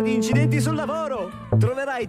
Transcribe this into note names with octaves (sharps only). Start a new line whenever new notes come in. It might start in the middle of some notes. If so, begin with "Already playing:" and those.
Already playing: A3
B2
A2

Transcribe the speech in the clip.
di incidenti sul lavoro. Troverai